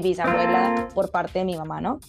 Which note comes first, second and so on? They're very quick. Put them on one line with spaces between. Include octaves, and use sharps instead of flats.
C4 F4 A#3 A4